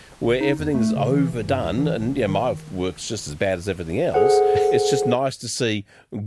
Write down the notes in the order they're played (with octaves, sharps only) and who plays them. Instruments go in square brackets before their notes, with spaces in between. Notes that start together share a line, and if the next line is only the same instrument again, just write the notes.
[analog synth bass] G1
D#4
E2
A3
C#3
E3
F1
G2
C#2
E3
F1
D#3
[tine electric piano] G#4 A4 C5 F#5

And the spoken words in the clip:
where everything's overdone, and yeah, my work's just as bad as everything else. it's just nice to see